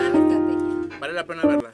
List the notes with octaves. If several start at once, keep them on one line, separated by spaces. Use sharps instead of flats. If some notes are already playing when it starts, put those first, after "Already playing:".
Already playing: F4 G4
D#4
D4